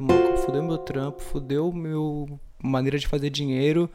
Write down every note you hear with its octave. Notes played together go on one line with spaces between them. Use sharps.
F4 F#4 C5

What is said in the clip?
O maluco fudeu meu trampo, fudeu meu maneira de fazer dinheiro.